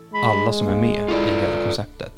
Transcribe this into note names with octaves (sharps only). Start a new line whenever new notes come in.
G#3 B5
A#3
E4 F4 A4 D5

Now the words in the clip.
alla som är med i hela konceptet.